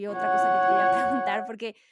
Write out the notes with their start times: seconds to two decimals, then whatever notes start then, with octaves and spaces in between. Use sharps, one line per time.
0.13 C#5 F#5